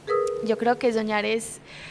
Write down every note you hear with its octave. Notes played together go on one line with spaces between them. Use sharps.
G#4 A#4 B4 D#6 E6